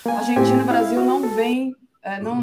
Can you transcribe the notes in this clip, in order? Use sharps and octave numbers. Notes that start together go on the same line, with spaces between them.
A#3 G#5
A2 C4 G4 G#5
E4 F5
F#4
A4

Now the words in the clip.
Argentina e Brasil não vêm, é, não, uhum.